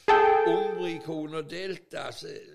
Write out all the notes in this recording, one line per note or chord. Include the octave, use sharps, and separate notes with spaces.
G#4 A4 G5